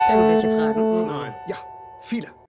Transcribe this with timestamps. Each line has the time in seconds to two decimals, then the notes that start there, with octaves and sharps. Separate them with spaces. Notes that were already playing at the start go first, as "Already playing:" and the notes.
Already playing: F#5 A5
0.10 A3
0.43 A3
0.75 A3